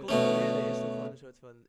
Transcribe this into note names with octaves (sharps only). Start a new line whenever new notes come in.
B2 A3 C#4